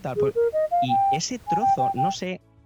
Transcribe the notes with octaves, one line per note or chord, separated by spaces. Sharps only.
G#4
A#4
D#5
F5
G5
G#5
G5
G5
G5